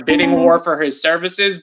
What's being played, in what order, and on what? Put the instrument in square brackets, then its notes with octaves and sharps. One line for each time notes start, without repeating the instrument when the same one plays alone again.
[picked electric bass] D4
C#4
C4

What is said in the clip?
a bidding war for his services.